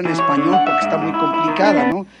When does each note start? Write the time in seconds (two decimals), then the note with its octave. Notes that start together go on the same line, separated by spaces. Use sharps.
0.05 E3
0.18 C#5
0.37 D3
0.53 F#5
0.67 E5
0.82 G#2
1.01 G#2
1.14 E4
1.34 E4
1.48 D#3
1.64 D4
1.77 B3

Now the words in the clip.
en español porque está muy complicada, ¿no?